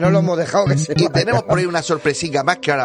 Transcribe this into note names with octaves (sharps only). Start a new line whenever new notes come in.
E3
C#3
D#3
D#3
C#3
B2
D#3